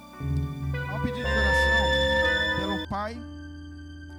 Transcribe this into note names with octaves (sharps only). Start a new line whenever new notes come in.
D#2 C#3
B4
C#2 C5 A#5 A6
D#4 B4